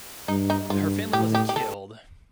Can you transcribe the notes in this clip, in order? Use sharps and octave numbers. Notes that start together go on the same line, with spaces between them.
G2 D#4
D#4
G2 F4
A2 G4
G4
G4
A4